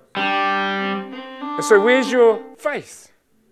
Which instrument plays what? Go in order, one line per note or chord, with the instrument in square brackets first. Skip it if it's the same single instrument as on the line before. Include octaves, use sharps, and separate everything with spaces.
[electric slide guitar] G3 [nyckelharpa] D4
[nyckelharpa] C4
C4
D4
C4